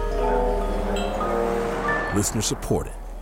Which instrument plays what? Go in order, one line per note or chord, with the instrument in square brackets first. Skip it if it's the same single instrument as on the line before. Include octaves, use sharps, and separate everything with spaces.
[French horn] B3 [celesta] B4 A5
[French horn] G#2
[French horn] A#2 [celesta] D#6
[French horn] D#3 [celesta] D6 A6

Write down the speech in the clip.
Listener supported.